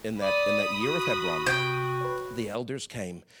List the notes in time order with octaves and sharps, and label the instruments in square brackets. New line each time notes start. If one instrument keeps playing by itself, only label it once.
[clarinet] D5 [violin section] B5 D#6
[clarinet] F#4
[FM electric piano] C3 [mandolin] G5
[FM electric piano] B4 C#5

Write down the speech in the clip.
in, that, in that year of Hebron, the elders came